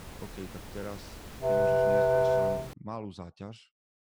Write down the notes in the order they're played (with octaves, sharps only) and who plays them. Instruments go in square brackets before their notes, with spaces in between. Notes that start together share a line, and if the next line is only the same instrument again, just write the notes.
[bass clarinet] C3 [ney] B4